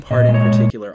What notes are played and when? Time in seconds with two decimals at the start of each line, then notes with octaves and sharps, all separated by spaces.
0.11 A#2 D#5
0.29 G#3 D#5
0.34 C#5
0.46 A#2